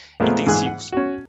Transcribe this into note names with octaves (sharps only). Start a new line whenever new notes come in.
A#1 G#3 A3 B3 A#4 C5
G#2 E3 G#4 F#6
F#5
C#4 F#4